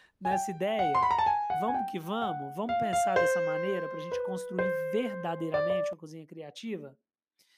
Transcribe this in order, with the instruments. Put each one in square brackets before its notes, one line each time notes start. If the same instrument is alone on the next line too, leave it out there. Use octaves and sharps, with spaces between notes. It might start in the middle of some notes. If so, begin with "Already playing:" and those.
[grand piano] G#5
G5
F#5
C6
B5
A#5
A5
G#5
F#5
G#5
G5
F#5
F5
F5
C5
B4
C5
D5
D5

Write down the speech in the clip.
nessa ideia? Vamos que vamos? Vamos pensar dessa maneira para a gente construir verdadeiramente uma cozinha criativa?